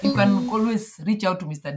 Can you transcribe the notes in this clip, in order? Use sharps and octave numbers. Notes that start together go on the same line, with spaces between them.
C#4
B2
B3